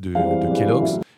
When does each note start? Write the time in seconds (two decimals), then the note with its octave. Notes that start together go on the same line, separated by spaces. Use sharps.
0.15 C#3 E3 G3 C4 F5
0.47 C#3 E3 G3 C4
0.80 A2 F#3 A3 C#4 E5